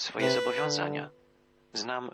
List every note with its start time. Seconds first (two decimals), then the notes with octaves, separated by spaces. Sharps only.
0.19 C3 B4
0.63 D3